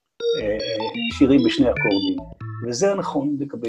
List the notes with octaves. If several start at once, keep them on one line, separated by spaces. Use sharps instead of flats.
A#4
G#1
C#5
A5
A#3
E2
E4
C#2
D3
D4
A1
A2